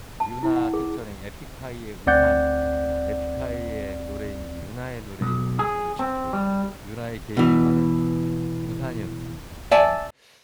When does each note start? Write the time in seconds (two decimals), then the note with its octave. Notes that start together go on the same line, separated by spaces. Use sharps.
0.20 A5
0.43 E4
0.56 F#5
0.74 G#4
2.07 D2 C4 D5 F#5 G6
5.21 B1
5.59 G#4
5.99 C4
6.33 G3
7.37 B2 E3
9.72 D5 E5 G#5 A5